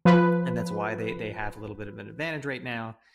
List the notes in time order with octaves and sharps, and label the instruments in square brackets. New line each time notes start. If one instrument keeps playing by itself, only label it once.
[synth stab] F3 B4